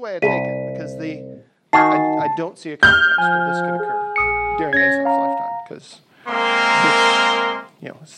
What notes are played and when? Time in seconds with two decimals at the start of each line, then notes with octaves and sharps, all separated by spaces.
0.22 C2 G#4 B6 D#7
1.73 D#3 F#4 G#5 A5 C7
2.83 F6 G6
3.18 F3 G#5
3.80 G#4
4.16 A#1 D#6 C#7
4.73 C#4 G#6 A#6
5.05 F5 A#5
6.28 G#3 A#3 C4 A#4 E5 C6